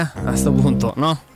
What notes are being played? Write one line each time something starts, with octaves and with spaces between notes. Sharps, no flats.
C2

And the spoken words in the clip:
Eh, a sto punto, no?